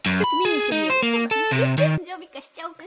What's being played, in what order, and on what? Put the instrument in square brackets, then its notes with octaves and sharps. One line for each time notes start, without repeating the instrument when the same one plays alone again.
[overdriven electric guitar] F#2
B5
G#4
D#4
C5
A#3
A4
C3
D#3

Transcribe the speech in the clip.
ちょっと見に行ってみようよ。そうだね。ね、誕生日会しちゃおうか。